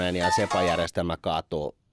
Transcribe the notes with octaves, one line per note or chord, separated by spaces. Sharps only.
D#5 A5
D#4 E4 B5
F5 G#5 C#6 D#6
D#5 C6 C#6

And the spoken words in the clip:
ja SEPA-järjestelmä kaatuu